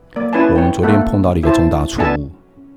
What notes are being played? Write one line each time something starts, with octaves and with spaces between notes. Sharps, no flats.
A#3 D5
C#4 E4 B4 C#5 G#5 A5
C#5 G5
A3 A#3 A4 F#5
E4 C5 A5
B3 D4 A4 E5 G#5 A5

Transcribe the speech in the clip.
我们昨天碰到了一个重大错误，